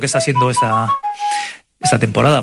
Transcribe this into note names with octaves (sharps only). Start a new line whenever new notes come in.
E5
B5
B5
C#6
C#6
G#5
G#5
F#5